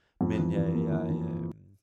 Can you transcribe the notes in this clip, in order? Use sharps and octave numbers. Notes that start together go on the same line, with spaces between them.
F2
E3
E3
A#3
E3
E3